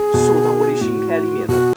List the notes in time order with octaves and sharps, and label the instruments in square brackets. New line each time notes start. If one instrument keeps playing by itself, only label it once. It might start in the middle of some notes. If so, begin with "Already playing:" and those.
Already playing: [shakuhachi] G#4
[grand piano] B2
[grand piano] A2 [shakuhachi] F#4
[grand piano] B2 [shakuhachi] F#4